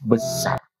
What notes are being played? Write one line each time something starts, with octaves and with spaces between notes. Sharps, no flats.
C#2 C3 F3 G#3 E5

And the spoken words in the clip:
besar.